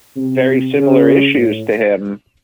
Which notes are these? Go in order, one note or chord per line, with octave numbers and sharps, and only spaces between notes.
C3
C#3
A2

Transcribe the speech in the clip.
very similar issues to him